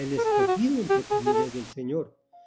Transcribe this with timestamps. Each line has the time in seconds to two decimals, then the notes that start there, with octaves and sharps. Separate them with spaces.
0.18 A#4
0.24 A4
0.32 G#4
0.39 G4
0.47 F#4
0.90 G4
1.11 G#4
1.26 G#4
1.33 A4